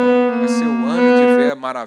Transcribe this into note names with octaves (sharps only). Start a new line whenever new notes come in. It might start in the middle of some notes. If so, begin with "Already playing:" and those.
Already playing: B3
A#3
B3